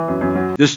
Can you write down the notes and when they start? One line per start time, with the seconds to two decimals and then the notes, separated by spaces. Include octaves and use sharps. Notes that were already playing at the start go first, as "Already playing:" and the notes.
Already playing: E3
0.08 F#2
0.21 F#2
0.35 F#3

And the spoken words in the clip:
This